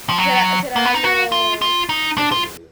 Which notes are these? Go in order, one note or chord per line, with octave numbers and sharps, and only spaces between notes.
F3
F#3
A#3
B3
D#4
F#4
F4
F4
D#4
D4
F4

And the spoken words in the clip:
será, será el nuevo... Un tertulio.